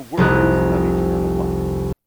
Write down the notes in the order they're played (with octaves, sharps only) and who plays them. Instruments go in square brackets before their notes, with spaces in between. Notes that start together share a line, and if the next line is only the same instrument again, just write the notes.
[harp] F1 C2 D#4 F#6